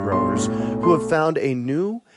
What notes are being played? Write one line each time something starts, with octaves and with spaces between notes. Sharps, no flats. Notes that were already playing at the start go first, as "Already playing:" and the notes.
Already playing: G2
B1 C6
A2
B1
A3 C6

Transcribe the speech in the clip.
growers who have found a new